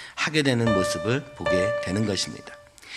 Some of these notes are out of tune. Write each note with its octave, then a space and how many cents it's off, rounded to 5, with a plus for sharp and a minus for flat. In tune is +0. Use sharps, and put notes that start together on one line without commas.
D5 +5
D5 -10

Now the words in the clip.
하게 되는 모습을 보게 되는 것입니다.